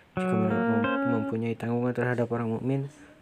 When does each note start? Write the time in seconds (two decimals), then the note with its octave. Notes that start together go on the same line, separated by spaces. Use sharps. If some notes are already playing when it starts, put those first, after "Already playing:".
0.17 F#3
0.50 A#3
0.84 C#4 C5